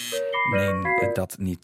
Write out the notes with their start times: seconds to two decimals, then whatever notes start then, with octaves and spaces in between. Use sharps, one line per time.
0.12 A#4 C#5
0.32 B5 D6 A#6 C7 C#7 G7
0.52 B4 D5 F6 A#6 D#7 F#7
0.68 C#6
0.84 F#4 F5 B5 G#6 B6 C7
0.96 F4 A#4 D5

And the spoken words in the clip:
Nee, dat niet.